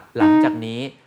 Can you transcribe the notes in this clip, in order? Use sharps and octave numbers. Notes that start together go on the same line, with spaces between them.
D#4